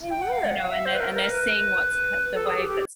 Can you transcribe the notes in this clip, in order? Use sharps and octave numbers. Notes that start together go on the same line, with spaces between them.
G5
F#5
F5
F#5
F5
E5
C5
B4
A#4
A#4
B4
A4
G#4
G4
G4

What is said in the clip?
They were. you know, and they're and they're seeing what's co- the wave that's